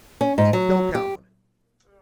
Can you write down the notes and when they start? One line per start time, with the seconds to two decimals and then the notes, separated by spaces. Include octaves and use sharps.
0.21 C#4
0.38 G#2
0.53 F#3
0.95 G4